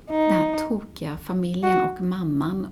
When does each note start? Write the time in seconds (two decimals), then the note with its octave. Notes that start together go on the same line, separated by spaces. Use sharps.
0.10 D#4
1.63 F#4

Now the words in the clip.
den här tokiga familjen och mamman.